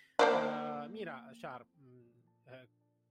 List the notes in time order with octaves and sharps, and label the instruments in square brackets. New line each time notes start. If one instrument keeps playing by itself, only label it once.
[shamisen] A#3 C5 D5